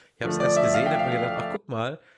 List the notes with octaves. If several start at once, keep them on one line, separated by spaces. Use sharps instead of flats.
D3 F3 A3
D5
E5
F5
G5
F5
F5
F5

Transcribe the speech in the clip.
Ich habe es erst gesehen, habe mir gedacht, ach guck mal,